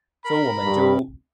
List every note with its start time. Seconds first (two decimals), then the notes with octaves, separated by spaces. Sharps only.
0.24 A#4 B5
0.63 G2